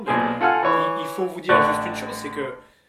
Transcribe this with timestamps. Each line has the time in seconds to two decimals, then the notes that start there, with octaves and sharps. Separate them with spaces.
0.06 B1 A#2 G#4 C5
0.41 F4 A4 F#5 G#5 F6
0.63 E3 C#5
1.49 A1 D3 D5 C#6 F#6